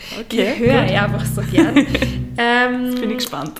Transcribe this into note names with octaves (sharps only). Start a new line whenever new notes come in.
A#1 B2 D#3 A3
C2 B2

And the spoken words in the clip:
Okay, ich höre einfach so gern. ähm, bin ich gespannt.